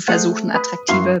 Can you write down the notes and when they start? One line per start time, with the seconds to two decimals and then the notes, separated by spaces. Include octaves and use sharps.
0.08 A3 G#4 C5 F#5
0.54 B4 B5 D#6
0.89 F#2 E4 F#4 F5 C6 C7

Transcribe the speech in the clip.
versuchen, attraktive